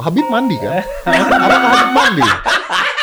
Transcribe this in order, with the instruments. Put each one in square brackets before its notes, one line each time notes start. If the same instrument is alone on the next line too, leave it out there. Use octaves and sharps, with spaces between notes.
[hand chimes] C5 A#5
[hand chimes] C4 F4 A#6 [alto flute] A#5
[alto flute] F#5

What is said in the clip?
Habib mandi kan? Apakah Habib mandi?